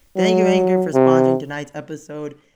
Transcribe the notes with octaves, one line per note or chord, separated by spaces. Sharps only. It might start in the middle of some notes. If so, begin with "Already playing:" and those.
F#3
C3